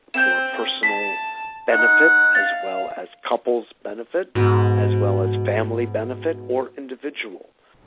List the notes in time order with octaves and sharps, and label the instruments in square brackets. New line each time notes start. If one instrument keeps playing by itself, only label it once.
[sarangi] C4 [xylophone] G6 E7
[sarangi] A5 [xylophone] B6
[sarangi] D#4 [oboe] F#5
[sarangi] F5 [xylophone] A6
[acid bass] G#2 [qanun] B2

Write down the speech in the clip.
for personal benefit as well as couples benefit, as well as family benefit or individual,